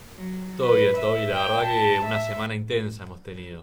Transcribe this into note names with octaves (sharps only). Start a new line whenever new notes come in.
F#3
B4
E5
G5
A5
E5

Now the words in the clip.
Todo bien, bien. La verdad que una semana intensa hemos tenido.